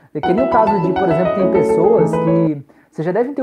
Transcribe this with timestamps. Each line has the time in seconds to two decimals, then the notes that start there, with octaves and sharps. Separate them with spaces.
0.23 F#3 B3 E4 F#5
0.38 E5
0.52 B5
0.67 A5
0.82 F#3 C#4 E4
0.96 F#5
1.11 E5
1.25 D#5
1.39 F#3 A3 C#4 E4 C#5
1.55 A4
1.69 A4
1.84 G#4
1.98 E3 A3 D#4 A4
2.13 B4
2.27 C#5